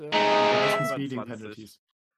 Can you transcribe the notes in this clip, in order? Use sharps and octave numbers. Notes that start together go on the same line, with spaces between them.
C#2 C3 G#3 A3 D#4 G#4 D#5
E5